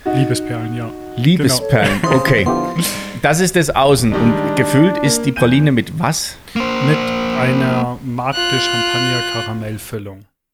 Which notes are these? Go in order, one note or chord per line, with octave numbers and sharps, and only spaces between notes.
D#4 F#4
A4 C#5
C#3 C5 C6 D#6
D3 F3 B3 E4 G4 C6
G#2 G3
D#3 G3 G#3 D4
A#3
E2 G6 D#7
A#3 C5
F4 F#6